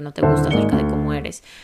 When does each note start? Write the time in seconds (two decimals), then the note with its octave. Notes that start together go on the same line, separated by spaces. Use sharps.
0.22 D#1 D3 E4 A4 C5 E5
0.51 G#1 G#3 A#3 D5 C#7 G7
0.72 D2